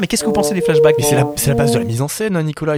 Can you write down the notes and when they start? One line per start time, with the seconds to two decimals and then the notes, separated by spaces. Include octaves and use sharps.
0.19 D3
0.60 A#4
1.00 D3
1.42 A#3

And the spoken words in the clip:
Mais qu'est-ce que vous pensez des flashbacks Mais c'est la, c'est la base de la mise en scène, hein, Nicolas.